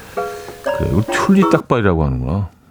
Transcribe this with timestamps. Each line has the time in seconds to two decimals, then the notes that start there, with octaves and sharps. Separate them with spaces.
0.17 G#4 B4 F5
0.66 C#5 D5 A#5 B5
1.08 D4 F4 C#5 G5 A#5 B5
1.42 E4 G#4 B4 A#5 C#6 E6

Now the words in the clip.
그래. 이걸 튤립 닭발이라고 하는구나.